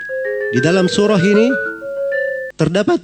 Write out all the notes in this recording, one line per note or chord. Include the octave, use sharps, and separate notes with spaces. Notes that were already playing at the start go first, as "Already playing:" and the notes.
Already playing: G#6
C5
G#4 A#6
G#4 A6
F#4 G6
B4
A#4
D5
A4 F#6
C#5 F6
A4 F#6
E4 F6
C#5
C#5
C5 A6
C5